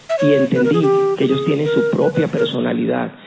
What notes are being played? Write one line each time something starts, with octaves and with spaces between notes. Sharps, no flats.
E5
C#5
B4
A#4
G#4
G4
G4
G#4
A#4
B4
B4
A#4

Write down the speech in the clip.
y entendí que ellos tienen su propia personalidad.